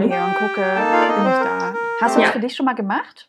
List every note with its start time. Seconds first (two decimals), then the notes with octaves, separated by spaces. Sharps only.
0.11 G4 G5
0.75 A#3 D#4 A4 A5
0.92 F4 F5
1.01 D5
1.08 D#4 D#5
1.24 C4 C5
1.40 A#4
1.73 A#4
2.05 A3 C4 G4 C5